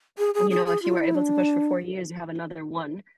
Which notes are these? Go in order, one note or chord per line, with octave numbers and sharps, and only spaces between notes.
G#4
G#4
G#4
G#4
F4
E4
D4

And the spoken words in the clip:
you know if you were able to push for four years you have another one